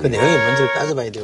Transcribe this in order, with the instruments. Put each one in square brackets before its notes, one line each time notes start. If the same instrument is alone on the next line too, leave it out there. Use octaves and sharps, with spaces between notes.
[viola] A#4 C#5